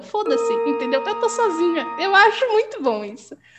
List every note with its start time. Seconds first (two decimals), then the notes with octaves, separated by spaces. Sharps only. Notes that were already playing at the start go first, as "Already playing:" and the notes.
0.26 A#3 A#4 A#5 D#6